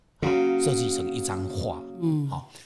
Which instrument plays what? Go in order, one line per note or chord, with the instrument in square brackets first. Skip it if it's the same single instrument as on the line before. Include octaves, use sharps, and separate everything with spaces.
[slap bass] C#3 [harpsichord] F#3 A#3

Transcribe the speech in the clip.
好，设计成一张画。嗯，好，